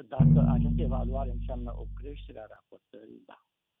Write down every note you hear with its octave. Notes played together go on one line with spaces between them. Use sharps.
G1 D3 E3 A#3